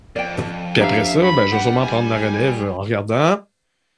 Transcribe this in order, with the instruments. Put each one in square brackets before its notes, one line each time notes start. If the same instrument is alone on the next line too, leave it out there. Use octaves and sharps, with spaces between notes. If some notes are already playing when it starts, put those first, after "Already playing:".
[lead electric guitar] F2 [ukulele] D5 G5
[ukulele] D4 G4 A#5 [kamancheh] E5 F5
[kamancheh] B5
[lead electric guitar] G3 [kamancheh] F#5
[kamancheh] G#5